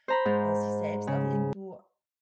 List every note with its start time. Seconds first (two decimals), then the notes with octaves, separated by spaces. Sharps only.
0.08 C5 A#5 B5
0.25 G#2
1.07 C#3